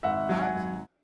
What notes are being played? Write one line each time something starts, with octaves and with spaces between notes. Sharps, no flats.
G#1 E5 F#5
F#3
F#5 G#5
G#1